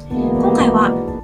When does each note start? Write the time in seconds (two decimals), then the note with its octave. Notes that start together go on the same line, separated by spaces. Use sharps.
0.11 B2 E3 G#3 A#3 B3